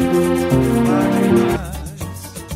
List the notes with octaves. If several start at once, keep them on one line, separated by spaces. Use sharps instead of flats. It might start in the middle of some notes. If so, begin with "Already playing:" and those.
Already playing: F2 C4
F3
C3 A#3
G3 D4
A#2